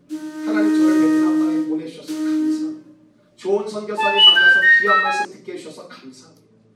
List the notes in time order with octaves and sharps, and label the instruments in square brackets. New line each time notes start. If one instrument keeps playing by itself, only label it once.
[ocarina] D#4
D#4
[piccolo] A5
F#7
G6
A#6
E6
G#5